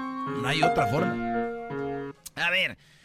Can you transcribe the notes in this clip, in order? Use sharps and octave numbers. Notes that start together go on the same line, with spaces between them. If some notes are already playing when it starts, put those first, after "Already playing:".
Already playing: C4 C#6
C#3
A#3 F5
F5
A#2
A#3
C#3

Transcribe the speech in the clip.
No hay otra forma. A ver,